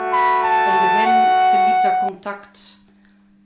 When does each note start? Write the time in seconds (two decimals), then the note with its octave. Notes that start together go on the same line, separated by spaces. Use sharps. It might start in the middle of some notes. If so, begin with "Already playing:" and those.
Already playing: A3 F#4
0.12 B5
0.43 A5
1.04 F#5